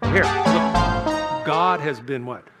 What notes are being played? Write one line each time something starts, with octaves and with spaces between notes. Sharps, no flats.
C2 G2 A#3
G4 G#4 F#5 A5 D6
E3 A3 C#4 C#5 B5 G#6
G1 A2 F3 C5 F5 G6
D#4 A#5
A4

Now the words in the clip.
Here, look. God has been what?